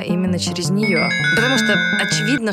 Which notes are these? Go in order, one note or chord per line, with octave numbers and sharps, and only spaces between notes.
G#3
G2
F3
D3
A3 C#7
C7
F3
G#6
D3 F#6
D3 G6
A3
F3
G#3
D#3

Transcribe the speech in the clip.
именно через нее? Потому что очевидно,